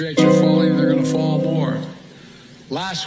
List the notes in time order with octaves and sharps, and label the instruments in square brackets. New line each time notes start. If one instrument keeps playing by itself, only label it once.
[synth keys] D#3 F#3 C4 D#4 B4 C5